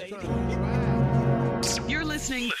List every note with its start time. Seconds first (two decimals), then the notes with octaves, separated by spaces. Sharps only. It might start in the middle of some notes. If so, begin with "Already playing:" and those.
0.22 F#1 C#2 C3 F#3 A#3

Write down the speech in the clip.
this. trying to drive her. You're listening